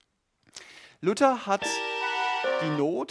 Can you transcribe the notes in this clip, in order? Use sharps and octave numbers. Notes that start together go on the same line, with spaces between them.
E4 G4 A#4 D5 A5
F#5 B5
C4 F#4 C5 D5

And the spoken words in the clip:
Luther hat die Not